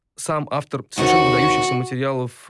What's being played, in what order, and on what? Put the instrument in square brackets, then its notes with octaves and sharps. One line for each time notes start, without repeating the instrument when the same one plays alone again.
[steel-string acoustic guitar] D#2 C3 F#5 [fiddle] F#4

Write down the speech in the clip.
сам автор совершенно выдающихся материалов